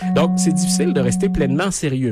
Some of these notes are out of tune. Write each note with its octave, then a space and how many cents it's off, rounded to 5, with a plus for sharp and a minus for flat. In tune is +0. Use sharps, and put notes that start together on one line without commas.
F#3 -15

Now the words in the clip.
Donc, c'est difficile de rester pleinement sérieux.